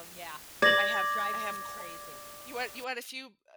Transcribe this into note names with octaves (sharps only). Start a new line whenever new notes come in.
D5 G#6 A#6 F#7